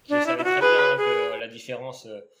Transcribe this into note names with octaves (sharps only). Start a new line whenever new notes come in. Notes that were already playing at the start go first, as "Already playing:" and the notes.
D4
E4
E4
F#4
G#4 B4
G#4